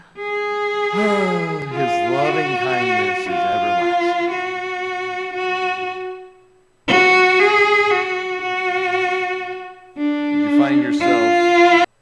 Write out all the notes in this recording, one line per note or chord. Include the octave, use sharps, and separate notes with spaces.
G#4
F4
F#4
F4
F#4
F#4
F#4
G#4
F#4
F#4
D4
F4